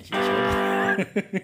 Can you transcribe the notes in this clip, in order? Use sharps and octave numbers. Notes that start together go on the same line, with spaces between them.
G3 B3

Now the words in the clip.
Ich, ich wollte.